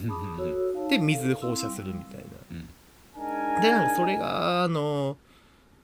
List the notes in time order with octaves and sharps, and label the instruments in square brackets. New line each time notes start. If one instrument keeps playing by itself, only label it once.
[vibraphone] G#4 A5 B5 D6 D#6
F#4 A4 C#5 E6
D#4 F5 A5
A4 F5
C4 E4 F5 C6 E6
G3
[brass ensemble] G#3 D4 D#4 A#4 G#5